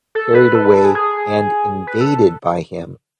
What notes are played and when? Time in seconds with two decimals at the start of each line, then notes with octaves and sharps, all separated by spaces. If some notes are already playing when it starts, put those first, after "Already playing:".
0.15 A4
0.34 B4
0.55 A4
0.65 B4
0.74 A4
0.84 G#4
0.95 G#4
1.87 B4
2.01 A4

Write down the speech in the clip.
carried away, and invaded by him